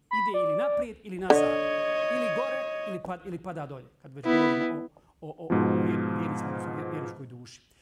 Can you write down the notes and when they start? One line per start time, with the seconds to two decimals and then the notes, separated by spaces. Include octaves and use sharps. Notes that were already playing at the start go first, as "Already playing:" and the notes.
0.11 B5
0.34 D5
1.30 D3 C#5 D#5
4.25 B3 E4
5.50 G#2 B2 F3